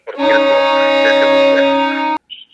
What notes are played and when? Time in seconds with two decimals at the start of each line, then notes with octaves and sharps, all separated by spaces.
0.16 C#4 D#4